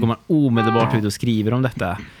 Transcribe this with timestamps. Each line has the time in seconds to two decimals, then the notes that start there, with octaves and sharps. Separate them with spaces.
0.55 G4
0.80 C2